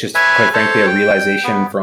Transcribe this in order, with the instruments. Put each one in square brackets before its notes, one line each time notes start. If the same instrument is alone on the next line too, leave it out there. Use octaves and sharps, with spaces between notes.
[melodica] B4 C#5 E5 G#5
A4 C5 C#5 A5
G5
B3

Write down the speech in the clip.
just quite frankly a realization for